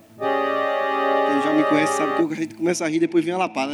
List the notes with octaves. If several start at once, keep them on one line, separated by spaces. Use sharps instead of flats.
C#4 G4 G#4 D5 D#5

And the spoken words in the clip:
Quem já me conhece sabe que a gente começa a rir depois vem a lapada,